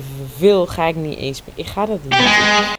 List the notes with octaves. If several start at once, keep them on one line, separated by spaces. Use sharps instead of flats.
G4
B3
G#3